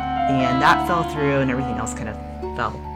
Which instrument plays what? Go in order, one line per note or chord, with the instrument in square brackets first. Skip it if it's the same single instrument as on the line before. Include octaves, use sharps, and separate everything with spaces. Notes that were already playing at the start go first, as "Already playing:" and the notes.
Already playing: [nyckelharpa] C4 [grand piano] F#5
[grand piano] F5
[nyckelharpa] E4 [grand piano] E5
[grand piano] F#5
[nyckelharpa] F4
C#4
B3